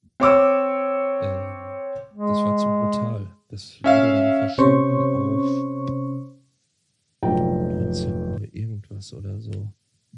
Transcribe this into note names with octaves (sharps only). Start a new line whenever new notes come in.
C4 C#5 D6 E6
G#3
C#4 E5 F5
C3 C#4 C5 C#6
F1 A#1 F2 F#3 G5 A#5